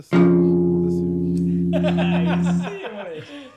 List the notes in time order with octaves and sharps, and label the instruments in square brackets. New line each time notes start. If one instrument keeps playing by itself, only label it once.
[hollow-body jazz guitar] F2 C#3 F3